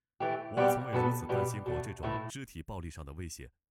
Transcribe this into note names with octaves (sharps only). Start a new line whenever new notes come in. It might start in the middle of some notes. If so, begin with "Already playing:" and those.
E3 A3 G4
G3 B3 E4 G4
B2 B3 D4 A4
B2 G3 B3 G4
B2 A3 D4
A2 E3 A3 E4